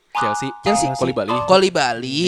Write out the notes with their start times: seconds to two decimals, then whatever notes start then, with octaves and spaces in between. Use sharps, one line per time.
0.15 G#5 A#5 C6 D6 D#6 F#6
0.66 F5 G#5 A#5 D#6 C7
1.28 D5 A5 B5 C6 D6 D#6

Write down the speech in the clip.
Chelsea. Chelsea. Koli Bali. Koli Bali.